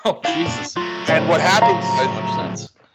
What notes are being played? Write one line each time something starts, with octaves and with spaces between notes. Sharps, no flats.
D4 E4 F#4 G4 F5
F#3 A3 F4
A2 C#3 F3 D4
F5 A#5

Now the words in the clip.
Oh Jesus! And what happened Makes was so much sense.